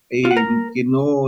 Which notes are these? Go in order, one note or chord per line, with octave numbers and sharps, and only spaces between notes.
F4
F#5
A#4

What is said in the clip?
que no